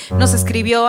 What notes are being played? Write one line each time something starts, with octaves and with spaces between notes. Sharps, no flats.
F#2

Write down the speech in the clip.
nos escribió